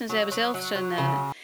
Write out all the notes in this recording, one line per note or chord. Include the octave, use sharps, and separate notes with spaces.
F#3
F#3
F#3
F#3
C#3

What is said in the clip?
En ze hebben zelfs een, eh,